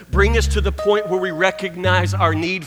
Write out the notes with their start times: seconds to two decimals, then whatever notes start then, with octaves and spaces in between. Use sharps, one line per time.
0.13 C#2
0.79 D#5
1.85 G2